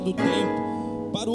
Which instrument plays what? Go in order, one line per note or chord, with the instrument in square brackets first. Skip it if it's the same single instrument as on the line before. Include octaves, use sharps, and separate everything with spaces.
[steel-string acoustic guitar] A#3 C#4 G#4 B4 A5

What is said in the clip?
do templo, para o